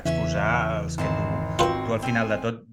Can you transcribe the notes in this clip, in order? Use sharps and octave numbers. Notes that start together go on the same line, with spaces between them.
E2 C#3 E3 C#4 E5
G#1 F#2 C4 A5
C4 F4 F#4 B4
C4 G#5